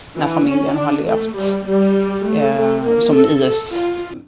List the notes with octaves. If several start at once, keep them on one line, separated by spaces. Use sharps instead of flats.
E3
C#4
D4
A3
G3
G3
A3
A3
A#3
A4
A4
F4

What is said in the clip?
när familjen har levt eh, som IS